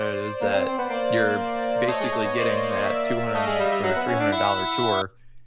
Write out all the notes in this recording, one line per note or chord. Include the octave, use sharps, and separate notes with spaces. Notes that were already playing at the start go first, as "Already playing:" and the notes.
Already playing: C5 D5
A#3
C4
C4
B3
A#3 C5 D5
A3 C#5 D#5
G#3
A3
B3
A#3 C5 D5
D5 E5
A3 D#5 F5
G#3
G3
G3
F#3 E5 F#5
B3
C#4
D4
E4 E5 F#5